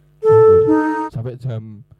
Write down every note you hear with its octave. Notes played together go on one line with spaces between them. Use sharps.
A4
D#4